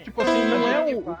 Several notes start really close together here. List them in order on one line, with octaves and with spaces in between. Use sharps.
C5 B3 E4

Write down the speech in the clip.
tipo assim, Mas não é que o.